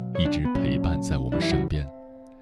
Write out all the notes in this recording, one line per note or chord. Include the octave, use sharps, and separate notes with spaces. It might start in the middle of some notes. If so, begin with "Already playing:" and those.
Already playing: B2 F#3
C#5
D4
B3
A#2 F#3 C#4
F#2 E3 G3 D4
E4
F#4